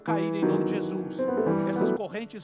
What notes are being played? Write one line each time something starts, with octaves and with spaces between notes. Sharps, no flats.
E3
D#3 F#3
C4
B3
A3
E3 G3
B3
F#3 A3